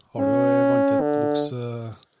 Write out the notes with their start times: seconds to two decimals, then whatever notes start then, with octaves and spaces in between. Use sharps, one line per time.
0.19 C#4
1.01 D3